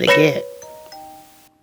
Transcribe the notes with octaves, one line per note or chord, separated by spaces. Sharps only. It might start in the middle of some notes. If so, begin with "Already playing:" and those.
B4 C#5 B5 A#6 C#7 E7